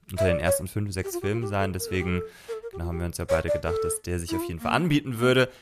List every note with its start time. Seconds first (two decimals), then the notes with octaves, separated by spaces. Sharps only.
0.18 E5
0.28 D5
0.47 C#5
1.04 G4
1.13 F4
1.22 G4
1.32 F4
1.41 G4
1.60 A4
1.79 A#4
1.88 A4
1.99 G4
2.09 A4
2.48 A#4
2.53 A4
2.63 A#4
2.73 G4
2.82 F4
2.92 G4
3.29 C#5
3.48 D5
3.66 A4
4.29 E4
4.41 F4
4.60 A#3
5.16 A#3